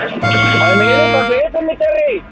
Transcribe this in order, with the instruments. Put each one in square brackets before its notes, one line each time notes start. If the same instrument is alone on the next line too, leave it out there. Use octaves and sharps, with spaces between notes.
[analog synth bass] A2 [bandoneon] F5 [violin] C#6
[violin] A#3